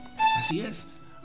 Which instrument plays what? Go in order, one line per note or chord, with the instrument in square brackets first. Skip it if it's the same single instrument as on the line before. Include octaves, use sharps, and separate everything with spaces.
[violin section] A5